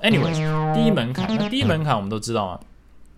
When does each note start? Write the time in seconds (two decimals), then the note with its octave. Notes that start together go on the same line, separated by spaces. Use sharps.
0.11 C#3
0.23 E3
0.33 D#3
1.18 F#3
1.29 A3
1.40 G#3
1.61 G#2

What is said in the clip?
Anyways，第一门槛，那第一门槛我们都知道啊，